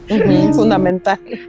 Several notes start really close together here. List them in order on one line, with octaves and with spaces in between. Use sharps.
C#3 D4 D#4